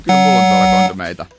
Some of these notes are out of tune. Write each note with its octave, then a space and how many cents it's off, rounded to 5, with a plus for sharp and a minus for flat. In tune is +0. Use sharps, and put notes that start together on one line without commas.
F#3 +25 F#5 -5